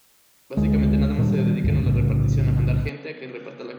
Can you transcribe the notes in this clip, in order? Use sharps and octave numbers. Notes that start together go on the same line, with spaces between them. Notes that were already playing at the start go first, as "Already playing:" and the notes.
D2 G#3
A#2 D#3 G3 D4
C#2 G2 D3
B1 A2 C#3